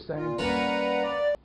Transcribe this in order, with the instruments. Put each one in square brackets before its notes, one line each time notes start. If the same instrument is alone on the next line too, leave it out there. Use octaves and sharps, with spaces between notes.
[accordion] A#2 F4
[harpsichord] G3 A#3 C#4 [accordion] B4 F#5 A#5
[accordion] D5